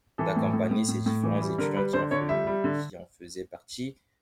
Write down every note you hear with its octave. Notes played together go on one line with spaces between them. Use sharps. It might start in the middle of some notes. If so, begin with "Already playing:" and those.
E3 A4
A2
A2
A2
A2
A2
E3
G3
D3 A#4
G3 B4
D3 C5
D3 C#5
G3 E5
G3
D3